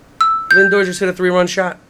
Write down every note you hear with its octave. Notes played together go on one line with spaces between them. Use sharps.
E6
G6